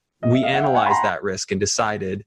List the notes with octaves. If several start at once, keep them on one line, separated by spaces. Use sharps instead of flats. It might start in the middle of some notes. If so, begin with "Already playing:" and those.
D#5
E5
D#5 F5
E5 F#5
F5 G5
F#5 G#5
B5
A#5 C6